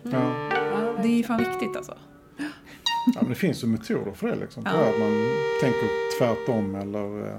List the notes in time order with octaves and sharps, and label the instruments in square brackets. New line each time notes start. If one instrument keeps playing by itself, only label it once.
[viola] D3
[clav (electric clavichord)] G4 F#5 [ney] A#4
[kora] F#4
[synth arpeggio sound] A#5
[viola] G4 A#4